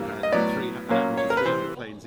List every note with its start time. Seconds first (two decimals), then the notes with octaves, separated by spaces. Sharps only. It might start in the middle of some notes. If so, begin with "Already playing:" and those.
Already playing: G2 E3 G3 A#3
0.23 D#5
0.32 A2 F#3 B3 D5
0.89 A#2 F#3 A#3 C#4
1.18 C#5
1.30 A#4
1.37 B4
1.45 C3 E3 C5